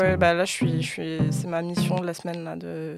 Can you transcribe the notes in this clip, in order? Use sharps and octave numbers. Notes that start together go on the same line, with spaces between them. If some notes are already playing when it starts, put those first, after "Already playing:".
F2 D#3 G3
D2 C3 D#3 B3
C3 D#3 G3 C4
D3 F3 G#3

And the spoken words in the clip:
ouais, bah là, je suis, je suis, c'est ma mission de la semaine, là, de...